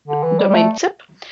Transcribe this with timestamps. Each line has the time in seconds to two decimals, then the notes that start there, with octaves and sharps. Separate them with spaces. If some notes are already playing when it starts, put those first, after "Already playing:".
0.08 D3
0.23 E3
0.39 G3
0.49 G3
0.55 A3